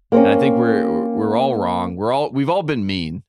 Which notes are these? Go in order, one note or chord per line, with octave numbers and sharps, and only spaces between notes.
A#3 C4 C#4